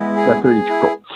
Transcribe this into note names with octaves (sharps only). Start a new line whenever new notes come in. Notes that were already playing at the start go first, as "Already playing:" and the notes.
Already playing: G#3 B3 E4
G#4
G#4
E4